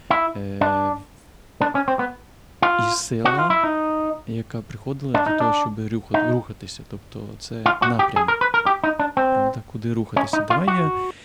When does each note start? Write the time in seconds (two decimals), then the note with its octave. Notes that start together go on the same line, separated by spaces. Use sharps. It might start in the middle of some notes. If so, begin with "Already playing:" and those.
0.10 E4
0.61 D4
1.62 D4
1.75 C#4
1.88 C4
1.99 B3
2.62 F4
3.25 F#4
3.39 F4
3.50 E4
3.64 D#4
5.14 D4
5.26 D#4
5.40 D4
6.14 D#4
7.66 F4
7.82 F#4
7.99 G4
8.16 G#4
8.28 A#4
8.41 B4
8.54 A#4
8.66 G4
8.84 D#4
9.00 D4
9.17 C4
10.16 C#4
10.33 D#4
10.50 F4
10.68 F#4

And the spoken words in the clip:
е, і сила, яка приходила для того, щоб рухатися. Тобто це напрямок. Правда, куди рухатися? Давай я